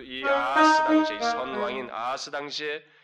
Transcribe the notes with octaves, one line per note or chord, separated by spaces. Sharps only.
C#4
D#4
D#4
A#3
G#3